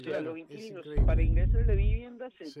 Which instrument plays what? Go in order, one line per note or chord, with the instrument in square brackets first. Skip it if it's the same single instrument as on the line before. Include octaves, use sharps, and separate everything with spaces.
[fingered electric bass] E1 A1